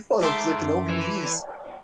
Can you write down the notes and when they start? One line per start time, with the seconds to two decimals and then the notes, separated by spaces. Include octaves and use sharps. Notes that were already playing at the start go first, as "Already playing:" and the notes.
0.23 G#2 A3 E5 C6 D6
0.56 F#2
0.90 E3